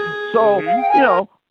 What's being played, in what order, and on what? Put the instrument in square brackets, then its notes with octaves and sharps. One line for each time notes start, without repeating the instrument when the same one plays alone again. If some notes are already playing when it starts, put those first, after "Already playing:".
Already playing: [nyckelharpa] G#4
[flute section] F5
G5
[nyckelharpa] A#4 [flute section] G#5